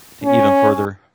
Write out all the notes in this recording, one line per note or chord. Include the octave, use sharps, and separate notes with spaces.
C#4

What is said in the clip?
to even further